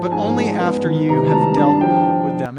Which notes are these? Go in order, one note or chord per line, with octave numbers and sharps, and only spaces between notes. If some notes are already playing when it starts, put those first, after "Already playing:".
Already playing: G#2 F3 A5
G#2 G#5
G#3
B3
D#3
C3 A#5
A5
G3 A#5
D4 A5
F3 G5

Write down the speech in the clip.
but only after you have dealt with them.